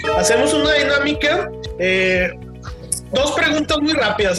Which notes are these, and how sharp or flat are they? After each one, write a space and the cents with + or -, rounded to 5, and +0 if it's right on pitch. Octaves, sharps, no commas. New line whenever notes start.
A4 +5 D#5 +0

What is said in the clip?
hacemos una dinámica. Eh, dos preguntas muy rápidas.